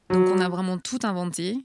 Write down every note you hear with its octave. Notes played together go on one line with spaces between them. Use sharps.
F#3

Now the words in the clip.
Donc on a vraiment tout inventé.